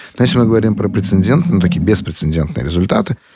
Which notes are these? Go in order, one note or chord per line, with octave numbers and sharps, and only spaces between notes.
F2 C#3 F3 F#3 G#3 A#3
G#3 C4
A#3 C#4
G#3 C4
G#2 F#3 A#3
F3 G#3
D#3
F3
F2 C#3 F3 G#3
G#3 C4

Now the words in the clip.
Но если мы говорим про прецедентные, ну, такие беспрецедентные результаты,